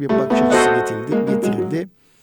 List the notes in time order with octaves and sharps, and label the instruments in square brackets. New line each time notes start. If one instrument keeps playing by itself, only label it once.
[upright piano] G3 A3
A3 B3
[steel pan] F#4 A4 C5 D#5 F#5
[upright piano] G#3 A#3
G#3 A#3
F#3 G#3
F#3